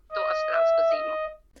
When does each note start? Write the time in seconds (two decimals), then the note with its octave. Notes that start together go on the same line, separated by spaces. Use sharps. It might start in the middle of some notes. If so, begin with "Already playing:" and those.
0.12 D#5
0.50 E5
0.89 D#5